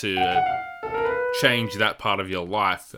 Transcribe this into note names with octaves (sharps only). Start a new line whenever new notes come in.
F#5
F#5
F5
A4
A#4
B4